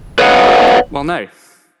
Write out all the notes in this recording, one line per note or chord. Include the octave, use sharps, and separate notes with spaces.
B4 C#5 D#5 F5 F#5